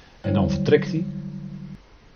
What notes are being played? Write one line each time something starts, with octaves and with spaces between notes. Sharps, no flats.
D3 F#3 G3 E4 C5 C#5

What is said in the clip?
En dan vertrekt hij.